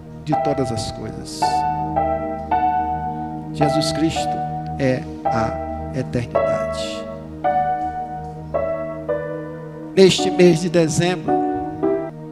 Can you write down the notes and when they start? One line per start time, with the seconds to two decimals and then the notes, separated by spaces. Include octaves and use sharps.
0.32 E5 G5
1.42 F#5 A5
1.96 E5 G5
2.51 F#5 A5
3.61 E5 G5
4.16 D5 F#5
5.25 E5 G5
6.35 C#5 E5
7.44 D5 F#5
8.54 C#5 E5
9.09 B4 D5
10.18 D4 F#4
11.28 D4 F#4
11.83 E4 G4